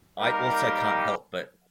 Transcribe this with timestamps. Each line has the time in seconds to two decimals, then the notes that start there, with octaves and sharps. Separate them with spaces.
0.19 G3 A#3 D#4 G4 A#4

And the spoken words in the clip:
I also can't help but